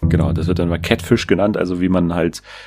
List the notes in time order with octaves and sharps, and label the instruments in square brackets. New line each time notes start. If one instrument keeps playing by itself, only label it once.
[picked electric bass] F#1 E2 E3